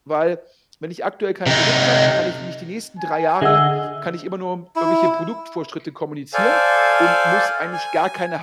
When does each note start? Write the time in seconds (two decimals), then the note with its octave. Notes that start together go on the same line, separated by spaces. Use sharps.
1.46 C3 D#4
2.99 G#5
3.42 D3 G#4 D#5 E5 F#5 E6
4.76 E4
6.34 A4 C5 D5 F5 G#5
7.73 G#5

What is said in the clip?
weil wenn ich aktuell kein Produkt habe, kann ich mich die nächsten drei Jahre, kann ich immer nur irgendwelche Produktvorschritte kommunizieren und muss eigentlich gar keine